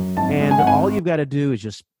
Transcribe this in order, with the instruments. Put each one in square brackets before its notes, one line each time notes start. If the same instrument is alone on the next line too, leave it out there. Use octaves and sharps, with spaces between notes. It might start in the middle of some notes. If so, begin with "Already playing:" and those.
Already playing: [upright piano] F#2
G#1 A5
G#3
G#5
F#5
G#1
G#5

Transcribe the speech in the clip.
and all you've got to do is just